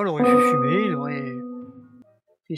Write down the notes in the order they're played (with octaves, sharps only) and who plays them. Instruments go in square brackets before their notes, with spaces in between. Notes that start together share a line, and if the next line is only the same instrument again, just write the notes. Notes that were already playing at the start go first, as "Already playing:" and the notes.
[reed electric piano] B3 C4 D#6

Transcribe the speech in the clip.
il aurait fait fumer, il aurait Et